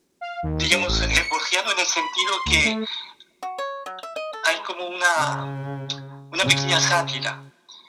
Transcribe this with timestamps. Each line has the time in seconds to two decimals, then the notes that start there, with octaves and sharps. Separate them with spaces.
0.21 F5
0.43 D#2
0.71 G2
0.88 A1
1.20 C#7
1.66 D6
1.95 B5
2.18 C6
2.46 D2
2.64 A3
3.43 F#4
3.58 C#5
3.86 F#3
4.03 E5
4.16 D#5
4.33 A4
4.49 G#3
5.19 C#3
6.43 C#3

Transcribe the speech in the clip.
digamos, borgiano en el sentido que hay como una, una pequeña sátira.